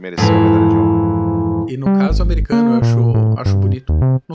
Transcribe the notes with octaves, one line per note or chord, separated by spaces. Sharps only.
F2 G#2 E3
G3
G#1
A#3
A#2
A2
G2
D#2
C3